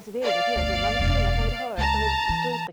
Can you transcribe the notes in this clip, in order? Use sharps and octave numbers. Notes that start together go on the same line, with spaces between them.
D5 F5
G1 D2
E1 F#2
C#2 A5 A#5
E3